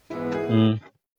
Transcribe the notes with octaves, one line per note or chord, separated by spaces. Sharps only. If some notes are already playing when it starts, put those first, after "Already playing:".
G#2 E3 G#3 B3 E4
G#4